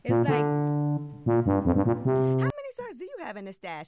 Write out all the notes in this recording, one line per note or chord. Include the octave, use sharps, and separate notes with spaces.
A#2
D3
A#2
G2
F2
G2
A#2
C3